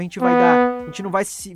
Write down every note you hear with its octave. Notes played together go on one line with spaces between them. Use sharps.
B3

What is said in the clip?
gente vai dar. A gente não vai se